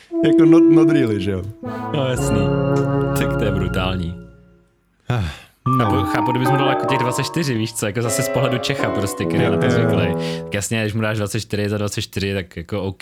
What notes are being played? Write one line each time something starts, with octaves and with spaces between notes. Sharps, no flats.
E4
A2 B3
A#1 C#3 F3 F6
D6
C#4 D#4 G#4 F5 A5
E4 A5
D4 F#4 C#5 G5 A5 D#6
A#4 D5 E5
E4 C6 C#6
C#3 C4 E5
C#5 D5 F5
E3 C#4 D4 F#4 E5 C6
E2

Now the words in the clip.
jako not, not really, že jo. No jasný. Tak to je brutální. No, Po- Chápu, kdybys mu dal jako těch 24, víš co, jako zase z pohledu Čecha prostě, který je na to zvyklý. Tak jasně, když mu dáš 24 za 24, tak jako OK.